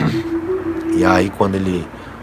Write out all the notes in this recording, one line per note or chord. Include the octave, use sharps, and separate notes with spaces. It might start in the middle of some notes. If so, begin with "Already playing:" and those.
E4
E4
F#4
E4
E4